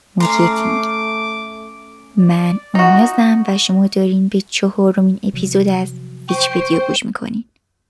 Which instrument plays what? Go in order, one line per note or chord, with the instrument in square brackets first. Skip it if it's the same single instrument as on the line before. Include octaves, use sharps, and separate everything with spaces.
[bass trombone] A3 [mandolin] C#4 A#5 C6 [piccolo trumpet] D6
[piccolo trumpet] D5
[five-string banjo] D#4 F#4
[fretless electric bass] C3 F3 F#3
[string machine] C5 [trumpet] G5 [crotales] C#6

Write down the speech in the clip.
mogethin من آینازم و شما دارین به چهارمین اپیزود از ویچپدیا گوش می‌کنین.